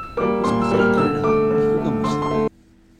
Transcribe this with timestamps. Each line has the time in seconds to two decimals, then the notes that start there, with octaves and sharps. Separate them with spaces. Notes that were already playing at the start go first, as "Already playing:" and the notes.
Already playing: E6
0.17 G3 A#3 D6
0.44 A#2 C6
0.62 E6
0.71 G3 A#3
0.79 F6
0.97 D3 E6
1.24 A3 D6
1.51 D3
1.77 A3
2.04 D3 C6
2.22 C6
2.31 A3